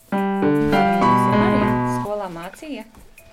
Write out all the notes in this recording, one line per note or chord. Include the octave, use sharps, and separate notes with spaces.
G3
D3
G3 F5 G5
B2 B5 C#6
G#3
B2